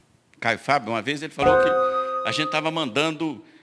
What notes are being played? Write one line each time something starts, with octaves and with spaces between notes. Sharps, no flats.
C5 F#5 D#6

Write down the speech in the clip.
Caio Fábio, uma vez ele falou que a gente estava mandando